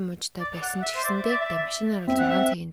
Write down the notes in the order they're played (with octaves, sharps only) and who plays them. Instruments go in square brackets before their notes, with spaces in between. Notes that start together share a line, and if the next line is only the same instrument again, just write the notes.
[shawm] D5
F#5
E5
C5
D5
E5
D5
E5
[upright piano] C4 [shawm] E5
[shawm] F#5
E5